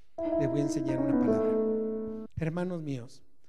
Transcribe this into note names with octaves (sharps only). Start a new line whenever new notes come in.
E4
D#4
E4
D#4
D#4
C#4
B3
A3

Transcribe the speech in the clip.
les voy a enseñar una palabra. Hermanos míos,